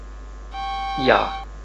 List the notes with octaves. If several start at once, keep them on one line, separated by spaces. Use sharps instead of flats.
G5 C#6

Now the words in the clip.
Ja,